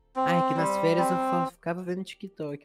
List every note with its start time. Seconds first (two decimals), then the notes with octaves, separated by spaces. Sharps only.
0.16 C4
0.57 G3
0.98 C4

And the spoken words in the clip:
Ai, que nas férias eu ficava vendo TikTok.